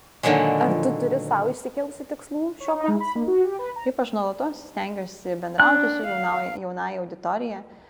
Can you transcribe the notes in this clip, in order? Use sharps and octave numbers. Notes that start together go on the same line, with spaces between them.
A#2 D3 D#3 F#3 G#3
C#5
D#4
G#3
B5
A#3
F#4
G4
B4
A#5
D4 F#6
F5